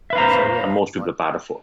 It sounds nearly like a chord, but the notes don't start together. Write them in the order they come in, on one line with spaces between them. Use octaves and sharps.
E5 B4 F5 A#5 C5